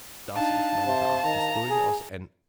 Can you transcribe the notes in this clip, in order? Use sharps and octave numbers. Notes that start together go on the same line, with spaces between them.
D4 D#4 F5 A5
C3 C5
D#3 A#5
G#4